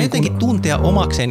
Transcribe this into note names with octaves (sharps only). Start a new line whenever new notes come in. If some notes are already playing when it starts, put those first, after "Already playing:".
G2
D#2